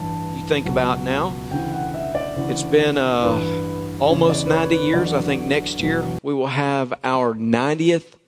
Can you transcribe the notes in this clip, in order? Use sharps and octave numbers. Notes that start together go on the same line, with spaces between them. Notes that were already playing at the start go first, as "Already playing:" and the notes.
Already playing: A1 G2 E3 A5
C#2 B2 F#3
D2 C#3 E3 G5
F#5
E5
D5
D2 C#3 E3
A1 G2 E3 B4
E2 C#3 E3 C#5
C#5
D5
B4
C#5
B4
E2 D3 F#3 D5
E1 E2 B2 F#3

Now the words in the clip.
you think about now, it's been uh, almost 90 years. I think next year we will have our 90th